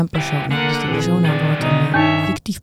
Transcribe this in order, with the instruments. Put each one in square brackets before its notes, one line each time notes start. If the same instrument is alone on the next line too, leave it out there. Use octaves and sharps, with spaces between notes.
[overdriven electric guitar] E4 G4
[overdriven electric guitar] D3 [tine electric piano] A#3 [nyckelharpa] A#4 F#5
[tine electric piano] A#2 E3 C4 [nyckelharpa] G#4
[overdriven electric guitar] D#3 D5
[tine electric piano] B2 B3 [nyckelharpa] D#4 D#6
[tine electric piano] G2 G#5 [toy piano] D4 D#4 [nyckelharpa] C#5 E5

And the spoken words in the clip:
een persona. Dus die persona wordt een uh, fictief